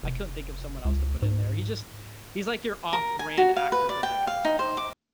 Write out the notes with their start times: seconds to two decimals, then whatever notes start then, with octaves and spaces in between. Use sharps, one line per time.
0.03 F1
0.85 C#2
1.22 G#2
2.93 A#4
3.19 G#5
3.37 F#4
3.56 F5
3.72 B4
3.89 D5
4.03 G5
4.27 F5
4.45 D#4
4.59 C5
4.77 D6